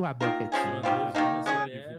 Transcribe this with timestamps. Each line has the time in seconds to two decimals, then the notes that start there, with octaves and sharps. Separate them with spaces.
0.20 D#3 A#3 F4 A#4
0.52 F3 G#3 C#4 G#4
0.83 D#3 G3 C4 F4
1.15 D#3 A#3 D#4
1.46 G#3 C#4 G#4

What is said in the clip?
o Abel quietinho. Se o André vai pra